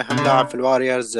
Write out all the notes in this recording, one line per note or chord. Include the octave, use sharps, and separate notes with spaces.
B2
D3
C#3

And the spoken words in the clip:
أهم لاعب في الواريورز